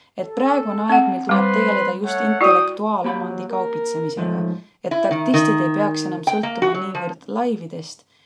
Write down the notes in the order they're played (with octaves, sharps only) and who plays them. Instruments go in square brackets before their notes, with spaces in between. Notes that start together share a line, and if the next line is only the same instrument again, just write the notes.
[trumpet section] A4
[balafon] C4 F#5
[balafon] G3 D6 [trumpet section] B4 C5 C6
[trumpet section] A3 C#5 F#5
[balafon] E4 F#4 D5 [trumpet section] G5 D#6
[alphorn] F#3 [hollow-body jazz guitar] A#3 G4 B5
[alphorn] A#4
[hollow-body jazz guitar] G#2 F3 [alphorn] A3
[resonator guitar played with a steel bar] E4
D#3
D#3
G5
A#3
F#4
F#3
F3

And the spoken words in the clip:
et praegu on aeg, mil tuleb tegeleda just intellektuaalomandi kaubitsemisega, et artistid ei peaks enam sõltuma niivõrd laividest,